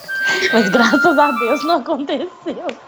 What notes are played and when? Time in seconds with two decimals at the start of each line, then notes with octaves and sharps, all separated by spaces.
0.09 G6
0.49 G6
0.56 F#6
0.72 F6
1.20 E6
1.36 D6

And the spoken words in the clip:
Mas graças a Deus não aconteceu.